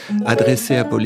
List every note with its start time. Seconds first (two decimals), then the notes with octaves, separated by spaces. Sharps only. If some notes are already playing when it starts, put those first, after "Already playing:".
0.09 G#3
0.21 B3 G#5
0.35 F#4 A4 C#5 E5
0.55 A#3
0.69 D3 D4 E5
0.84 D4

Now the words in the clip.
adressées à Paul